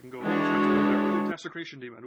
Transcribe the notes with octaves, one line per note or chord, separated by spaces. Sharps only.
E3 G#3 D4 F#4 C#5